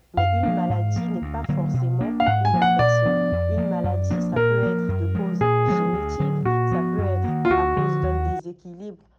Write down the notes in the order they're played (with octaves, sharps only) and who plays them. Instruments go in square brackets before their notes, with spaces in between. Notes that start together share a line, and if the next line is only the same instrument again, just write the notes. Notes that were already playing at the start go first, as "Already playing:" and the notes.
[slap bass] F#2 [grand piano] F5
[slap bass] F3 A#3 D4
G#2
F3 A#3
D2
D3 F#3 A#3
B2
A#3 D4
[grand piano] F5
[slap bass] G#2 [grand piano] F#5
[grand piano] G#5
[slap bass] F3 A#3
[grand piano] F#5
[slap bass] A#2 [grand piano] D5
[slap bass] F3 B3 D4
F2
F3 A#3
F#2
F3 A#3 D4
[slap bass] A#2 [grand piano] A#4
[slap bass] F3 A#3
F#2
F3 G#3
[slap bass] A#2 [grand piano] G#4
[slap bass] F3 G#3 B3
D2
D3 F#3
[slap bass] A#2 [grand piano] F#4
[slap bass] F3 B3
F#2
D#3 A#3
[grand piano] F4
[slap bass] D2 [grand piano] F#4
[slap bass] D3 F3
D#2